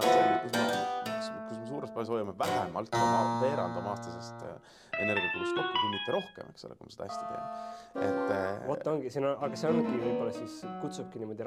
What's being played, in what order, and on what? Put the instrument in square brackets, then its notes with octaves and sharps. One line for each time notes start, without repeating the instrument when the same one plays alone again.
[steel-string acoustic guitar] D#2 E3 F3 B3 F#4 A4
E3 G3 A#3 G5 A5
B3 G4
A3
G2 C3 E3 F#3
[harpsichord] A#2 A#3
[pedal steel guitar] E5
A5
F4
F#4
B5
G#5
[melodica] A3 [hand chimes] F5 C#6 D#6
[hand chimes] C#4 B4 C#5 [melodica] F4 G4
[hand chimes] A5 C6
[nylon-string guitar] F3 A3
G#2 B2 A#3 G#4 A#4 C#5
A3 C4 D4 E4 G#4
D#2 B3 C#4 D5
D#4
F#3